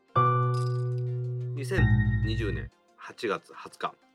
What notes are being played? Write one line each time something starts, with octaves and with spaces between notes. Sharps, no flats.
B2 D6 F#6
A#1 G#2 A#6